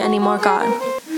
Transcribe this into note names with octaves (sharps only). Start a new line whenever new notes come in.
F#4
F#4
G#4
A#4
C5